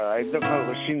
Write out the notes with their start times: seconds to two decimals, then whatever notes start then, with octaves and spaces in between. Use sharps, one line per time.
0.18 B3 C4 A4
0.42 C#3 E4 B4 E5 F#5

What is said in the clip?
hy het ook nou gesien